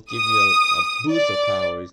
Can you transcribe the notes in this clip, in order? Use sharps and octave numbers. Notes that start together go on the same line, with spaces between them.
D#6
D5